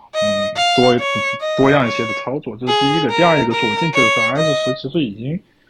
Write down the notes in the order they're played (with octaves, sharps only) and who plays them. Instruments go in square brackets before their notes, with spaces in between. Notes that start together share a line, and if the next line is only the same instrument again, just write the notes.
[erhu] D#5
F5
C#5
D#5
C#5
G#4
A#4
A#4
C#5
D#5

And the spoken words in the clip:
嗯多多样一些的操作，这是第一个。第二一个是我进去的时候，S 十其实已经